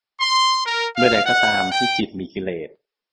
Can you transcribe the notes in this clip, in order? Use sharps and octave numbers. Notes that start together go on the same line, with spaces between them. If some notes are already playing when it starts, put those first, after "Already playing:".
C6
A#4
F5
F#5
G5